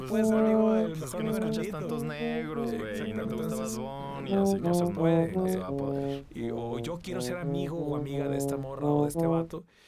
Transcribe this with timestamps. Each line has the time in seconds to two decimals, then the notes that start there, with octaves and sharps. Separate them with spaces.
0.12 A3
1.16 A3
1.85 A#3
2.20 A#3
2.55 A#3
2.90 A3
4.29 G3
4.63 F3
4.98 E3
5.33 F#3
5.68 C#3
6.37 A#2
7.07 B2
7.41 C#3
7.77 D3
8.10 C#3
8.80 D3
9.15 E3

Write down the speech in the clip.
Pues, puedes ser amigo del pues es mejor que no amigo escuchas Nandito. tantos negros, güey, y no te gusta Bad Bunny, no- así no que se pues, puede. no, no se va a poder. Y, o yo quiero ser amigo o amiga de esta morra o de este vato.